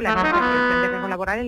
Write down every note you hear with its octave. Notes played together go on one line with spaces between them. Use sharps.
A3
F#3
D#4
F4
B3